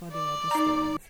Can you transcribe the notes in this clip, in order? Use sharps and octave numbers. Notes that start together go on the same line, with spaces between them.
D5
D#4 A#5